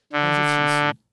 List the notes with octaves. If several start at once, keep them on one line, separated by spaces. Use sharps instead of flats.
D3